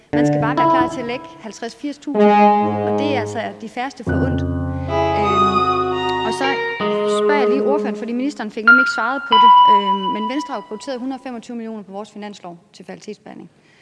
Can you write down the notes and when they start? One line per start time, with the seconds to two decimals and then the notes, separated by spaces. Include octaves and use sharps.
0.13 D3
0.57 E4
2.14 G#3
2.61 G#2
4.07 F2 C#3 F#6
4.89 E4 G#4
5.25 F#4 D#6
5.93 A#5
6.44 A#4
6.81 G#3
8.67 F6
9.32 B5